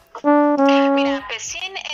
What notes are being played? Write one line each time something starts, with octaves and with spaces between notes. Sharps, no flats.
D4
C#4